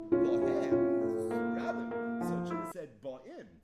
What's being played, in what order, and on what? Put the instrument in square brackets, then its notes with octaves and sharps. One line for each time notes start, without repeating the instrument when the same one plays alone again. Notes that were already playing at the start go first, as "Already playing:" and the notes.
Already playing: [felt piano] E4
[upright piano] C#4 [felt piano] F4
[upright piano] C#4 [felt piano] G4
[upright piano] C#4 [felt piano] F4
[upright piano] A2
A#3
A#3
A#3
F3
E4